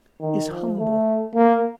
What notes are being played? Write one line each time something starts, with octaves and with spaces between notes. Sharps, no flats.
D#3
F3
A3
A#3